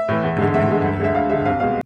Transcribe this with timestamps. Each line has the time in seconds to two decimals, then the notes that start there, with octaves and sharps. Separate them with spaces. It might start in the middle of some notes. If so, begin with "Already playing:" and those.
Already playing: E5
0.09 A2 E3
0.23 E2
0.38 D3 G#3
0.54 E2 E5
0.69 D3 G#3
0.84 D2
1.00 D3 G#3 E5
1.15 D2 F5
1.29 D3 G#3 E5
1.45 C2 F5
1.60 B2 G#3 F5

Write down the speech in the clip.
كان عندنا